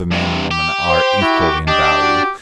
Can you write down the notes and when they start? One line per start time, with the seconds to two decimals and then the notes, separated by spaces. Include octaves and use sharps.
0.11 G2 C3
0.51 G4
0.88 C5
1.22 E4 F#4
1.67 D4 G4 D#5
2.01 F#4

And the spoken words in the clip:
of man and woman are equally in value